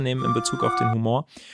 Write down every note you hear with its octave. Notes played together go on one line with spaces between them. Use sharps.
F4 D6
F#5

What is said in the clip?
nehmen in Bezug auf den Humor.